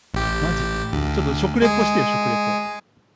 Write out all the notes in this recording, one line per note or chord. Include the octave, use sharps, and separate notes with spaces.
A1 G4
D2
G#3 G#4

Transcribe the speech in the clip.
マジで？ちょっと食レポしてよ、食レポ。